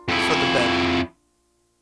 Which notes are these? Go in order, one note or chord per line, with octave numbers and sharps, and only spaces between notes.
F2 E4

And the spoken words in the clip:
for the better.